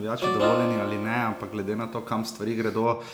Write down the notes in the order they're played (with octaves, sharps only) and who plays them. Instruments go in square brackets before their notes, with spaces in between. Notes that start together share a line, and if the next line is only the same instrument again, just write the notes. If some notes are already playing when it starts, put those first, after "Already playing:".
[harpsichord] F#3 D5
C4 D4 D#4 F4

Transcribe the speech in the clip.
večji dovoljeni ali ne, ampak glede na to, kam stvari gredo.